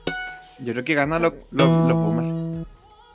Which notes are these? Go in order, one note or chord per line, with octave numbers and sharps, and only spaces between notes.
F#5
E3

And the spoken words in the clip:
Yo creo que ganan los, los, los boomers.